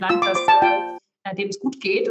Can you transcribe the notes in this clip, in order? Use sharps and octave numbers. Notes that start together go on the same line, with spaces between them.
F4 E6
D6
C5 D6
A5
F4 G5